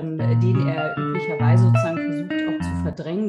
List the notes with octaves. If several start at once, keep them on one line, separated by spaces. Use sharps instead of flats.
A#2
C#3
F5
D3
A4
A#2
E5
D4
D#4
F2